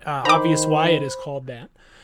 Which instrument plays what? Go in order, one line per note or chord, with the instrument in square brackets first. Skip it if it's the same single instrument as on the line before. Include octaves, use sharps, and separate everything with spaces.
[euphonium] D#3 [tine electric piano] C5 B5 [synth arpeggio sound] A#5 D6